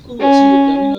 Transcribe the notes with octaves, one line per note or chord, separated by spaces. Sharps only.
C#4